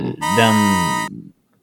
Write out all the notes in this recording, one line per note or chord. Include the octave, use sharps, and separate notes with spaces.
D#4 B5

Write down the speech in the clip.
Den.